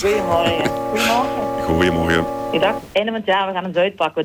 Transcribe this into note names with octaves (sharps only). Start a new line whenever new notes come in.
A#2 C#4 D5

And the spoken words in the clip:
Goedemorgen. Goedemorgen. Goedemorgen. Ik dacht, einde van het jaar, we gaan hem uitpakken.